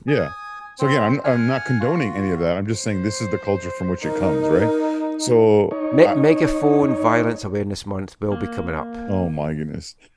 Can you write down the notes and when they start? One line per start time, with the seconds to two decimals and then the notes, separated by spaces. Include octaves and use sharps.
0.08 G#5 D#6
0.79 C4 C5
1.24 F#5 G#5 F6
1.80 F4 F#4
2.73 C5
4.02 D#4 A#4
5.71 D#4 C#5
8.32 A#3